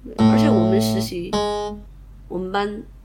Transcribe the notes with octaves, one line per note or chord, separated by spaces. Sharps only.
A2
G#3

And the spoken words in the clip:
对。而且我们实习，我们班